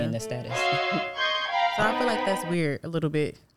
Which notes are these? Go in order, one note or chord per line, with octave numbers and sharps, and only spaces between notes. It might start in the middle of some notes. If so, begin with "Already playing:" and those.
A3
F#4 C#5 D#5 F5 C6 E6
D#5 C6 C#6 G6 G#6
F5 G5 A#5 B5
B3 D#4 C5 G5 B5